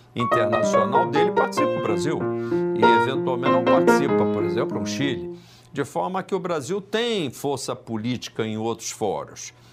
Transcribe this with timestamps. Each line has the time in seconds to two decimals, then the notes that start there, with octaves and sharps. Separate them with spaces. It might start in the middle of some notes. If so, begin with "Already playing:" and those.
0.20 C#6
0.31 A#2 D#5 D#6
0.52 D#5 D#6
0.63 G3
0.73 C#5 C#6
0.94 A#2 A#4 A#5
1.15 G#4 G#5
1.26 G3
1.36 A#4 A#5
1.57 A#2 C5 C6
1.88 F3
2.20 A#2
2.51 F3
2.82 A#2 A#4 A#5
3.14 F3
3.46 A#2 C4 C5
3.67 C4 C5
3.77 F3
3.87 A#3 A#4
4.08 G#2 G#4
4.39 F3
4.71 G#2
5.02 F3